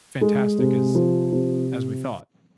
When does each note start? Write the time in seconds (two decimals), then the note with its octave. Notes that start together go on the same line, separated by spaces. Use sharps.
0.21 G#3
0.58 C3
0.95 F3
1.32 C3